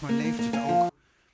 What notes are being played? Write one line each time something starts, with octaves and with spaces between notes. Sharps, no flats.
A#3
A#3
A#3
A#3 F5 G#5
F3